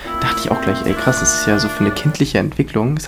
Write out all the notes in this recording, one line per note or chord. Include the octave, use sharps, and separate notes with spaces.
A#2 A3 C4 E4
C4
E4
D4
A2 E3 G3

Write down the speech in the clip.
dachte ich auch gleich, ey krass, das ist ja so für eine kindliche Entwicklung, ist